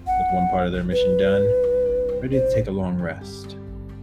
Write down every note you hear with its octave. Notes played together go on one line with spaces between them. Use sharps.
F#5
B4
C5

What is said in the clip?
with one part of their mission done, ready to take a long rest.